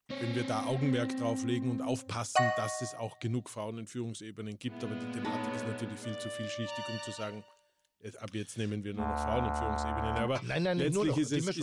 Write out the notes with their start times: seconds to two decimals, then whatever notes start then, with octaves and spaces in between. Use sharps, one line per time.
0.10 C4 C#5
2.35 D#5 F#5 C#6 A#6
4.66 A#2 G#3 B3 E4
5.25 D#4 A4 B4 C#5
6.02 D5
6.68 A#5 F#6
8.97 D2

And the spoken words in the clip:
wenn wir da Augenmerk drauf legen und aufpassen, dass es auch genug Frauen in Führungsebenen gibt. Aber die Thematik ist natürlich viel zu vielschichtig, um zu sagen, ab jetzt nehmen wir nur noch Frauen in Führungsebenen. Aber Nein, nein, letztlich nur noch ist es, Mischung.